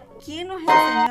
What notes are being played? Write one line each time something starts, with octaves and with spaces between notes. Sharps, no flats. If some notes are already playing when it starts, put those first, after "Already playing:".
D#4 F#5 C6